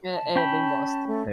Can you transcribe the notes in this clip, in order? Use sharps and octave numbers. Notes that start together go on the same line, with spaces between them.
A5
C#4 G5 B5
A3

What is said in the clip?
É, é bem bosta.